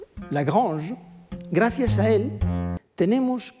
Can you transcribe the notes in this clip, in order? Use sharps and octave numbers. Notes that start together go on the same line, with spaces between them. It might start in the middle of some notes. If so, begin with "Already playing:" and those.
G#3
F3
F3
G#2
F2